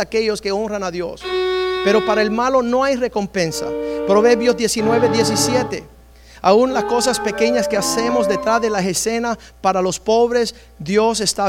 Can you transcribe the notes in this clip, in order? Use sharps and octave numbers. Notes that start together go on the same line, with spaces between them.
F#4
D4 A#4
A2 D3 C#4 G#4 A4
A3 G#4
D5
E3 C4
D5
C6